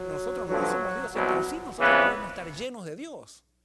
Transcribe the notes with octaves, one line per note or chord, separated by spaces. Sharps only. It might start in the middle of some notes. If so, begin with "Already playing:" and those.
Already playing: F#3
G2 D3 F3 F#3
C2 B2 F#3
F2 C#3 E3 B3